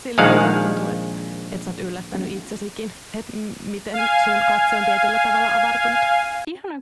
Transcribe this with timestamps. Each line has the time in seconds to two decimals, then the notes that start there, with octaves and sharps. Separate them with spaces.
0.18 A#1 D#3 F3 G#3 F5 F#5
3.93 F5 G#5